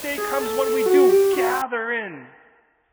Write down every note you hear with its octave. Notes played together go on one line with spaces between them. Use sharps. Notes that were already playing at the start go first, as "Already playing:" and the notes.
G#4
A4
A4
F#4
G4
F#4